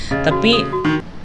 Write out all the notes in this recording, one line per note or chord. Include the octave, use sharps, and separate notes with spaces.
C#3 D#5
F#4
A4
F#4
D#3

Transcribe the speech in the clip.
Tapi